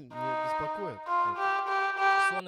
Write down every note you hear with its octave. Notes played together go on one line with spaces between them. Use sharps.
D#4
F4
G4
G4
G4